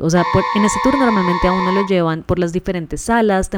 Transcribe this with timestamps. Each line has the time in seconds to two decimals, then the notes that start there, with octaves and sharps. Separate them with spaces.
0.17 B4 A5 A#5 C6 C#6